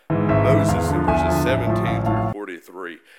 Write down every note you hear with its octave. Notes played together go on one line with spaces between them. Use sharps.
G#2 E3
G#1 E5
G#2 E3
E2 F5
D3 F3
E2 E5 G#5
D3 F3
A1 E5
A2 F3
A1 F5
A2 F3 F5 A5
F5